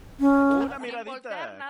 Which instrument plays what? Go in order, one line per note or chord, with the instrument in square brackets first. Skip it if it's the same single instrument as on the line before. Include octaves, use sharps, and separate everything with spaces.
[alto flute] C#4